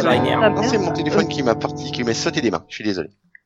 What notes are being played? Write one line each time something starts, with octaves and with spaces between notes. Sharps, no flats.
E2 G#2 D3 B3 E4 G#5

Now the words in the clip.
Wagner. La Non, c'est mon téléphone qui m'a parti, qui m'a sauté des mains. Je suis désolé.